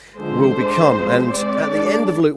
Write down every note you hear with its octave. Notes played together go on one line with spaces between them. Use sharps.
D3 F3 G#3 C5
G#3 D4
F3 G#3 C4
G#3 C4 D5
G#3 D4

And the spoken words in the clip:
will become. And at the end of Luke